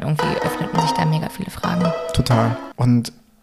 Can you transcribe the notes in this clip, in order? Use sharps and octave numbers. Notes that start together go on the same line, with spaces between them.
F3 B4
B3 D#4
C4 A#5
D#5
B4 E5
C#4 E4 F4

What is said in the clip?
Irgendwie öffneten sich da mega viele Fragen. Total. Und